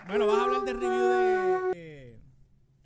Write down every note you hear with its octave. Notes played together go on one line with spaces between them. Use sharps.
G#4
G4
F#4